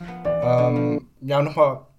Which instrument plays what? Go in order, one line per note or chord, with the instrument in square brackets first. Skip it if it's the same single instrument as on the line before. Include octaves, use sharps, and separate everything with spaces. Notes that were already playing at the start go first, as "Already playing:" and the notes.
Already playing: [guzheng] F3
B3
[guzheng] E3 [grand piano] D5
[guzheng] B3
D3
F3